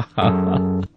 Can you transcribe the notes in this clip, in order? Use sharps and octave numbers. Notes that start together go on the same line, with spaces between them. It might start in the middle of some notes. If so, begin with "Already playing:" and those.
F#2 F#3 G#4 A4